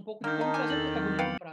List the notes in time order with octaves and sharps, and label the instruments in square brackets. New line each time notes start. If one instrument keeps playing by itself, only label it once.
[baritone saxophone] D#3 [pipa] A#3 [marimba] D4 [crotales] F6 G6
[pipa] D#4 [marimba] A5 D#6
[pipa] G#5 [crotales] D6
[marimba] E2 A4 E6 [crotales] A6 F#7
[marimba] F#3 C4
[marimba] B3 [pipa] B4 F5 G5 [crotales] G6 C#7 F7